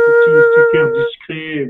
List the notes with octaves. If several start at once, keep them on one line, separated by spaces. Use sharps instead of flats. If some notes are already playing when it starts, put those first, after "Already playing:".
Already playing: A#4